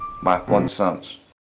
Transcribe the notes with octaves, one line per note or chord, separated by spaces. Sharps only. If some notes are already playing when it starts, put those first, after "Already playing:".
Already playing: D6
C3 F3 A3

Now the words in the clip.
Marcondes Santos.